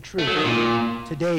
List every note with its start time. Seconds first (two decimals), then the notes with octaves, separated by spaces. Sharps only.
0.19 A3
0.27 F#3
0.36 D#3
0.45 A#2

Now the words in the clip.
truth. Today